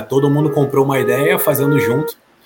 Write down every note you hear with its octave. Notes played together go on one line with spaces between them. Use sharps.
A4
G4
G#4
G#4
G#4
A4
A#4